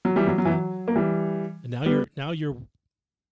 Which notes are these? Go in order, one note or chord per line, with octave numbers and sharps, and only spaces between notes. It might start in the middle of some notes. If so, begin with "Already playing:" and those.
F#3
E3 G3
F#3
F#3
E3
F#3
A#3
E3 G3
G3 B3